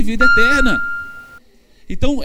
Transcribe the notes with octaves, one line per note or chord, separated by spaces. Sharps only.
F6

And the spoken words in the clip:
vida eterna. Então